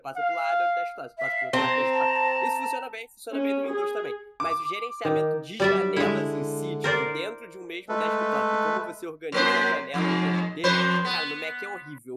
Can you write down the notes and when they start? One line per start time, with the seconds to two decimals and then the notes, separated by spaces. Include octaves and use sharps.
0.16 F5
1.18 E5 F5
1.53 C4 A5 A#5
3.33 C#4
3.69 G#4
4.40 D6
5.05 D#3
5.60 F#3 G3 D5 E5
5.96 D3 G#3 E4
6.84 A#4 C5 D5
7.89 G#3 A3 A4 B4
9.32 F#2 A#3 C5
9.94 F2 G#2
10.64 F2 B4 C5
11.05 B3